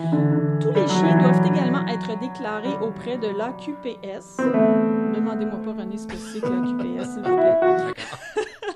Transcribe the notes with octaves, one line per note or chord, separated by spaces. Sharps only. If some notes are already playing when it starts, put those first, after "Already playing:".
Already playing: E3
D3
D3
G3
F#3
E3
F#3
G3
C4
B3
A3
B3
F#4
E4
F#4